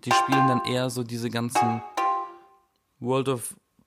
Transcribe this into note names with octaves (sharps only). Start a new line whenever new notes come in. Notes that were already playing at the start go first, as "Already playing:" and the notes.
F4 G4
F4 G4
F#4 G#4
F4 G4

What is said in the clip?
Die spielen dann eher so diese ganzen World of